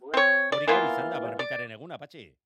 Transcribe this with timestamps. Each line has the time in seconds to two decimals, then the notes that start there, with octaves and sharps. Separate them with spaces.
0.14 C4 C#5
0.52 D5
0.67 E3 A#3 B3 F4
1.39 D5